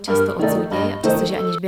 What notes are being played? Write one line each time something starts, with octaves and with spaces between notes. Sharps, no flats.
G2 A#4
D#3 A3 D#4 D5
G2 D#5
D#3 A3 D#4 C5
A4